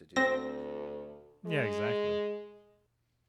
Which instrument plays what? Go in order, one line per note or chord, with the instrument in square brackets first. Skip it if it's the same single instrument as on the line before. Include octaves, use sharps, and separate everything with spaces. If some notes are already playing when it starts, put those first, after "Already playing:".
[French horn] D2 [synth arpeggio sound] C4 A#6
[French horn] G#3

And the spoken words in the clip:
to do that. Yeah, exactly.